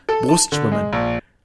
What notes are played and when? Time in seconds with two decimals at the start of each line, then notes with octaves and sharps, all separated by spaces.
0.09 A4
0.29 A5
0.52 D3
0.72 G#3
0.93 A#1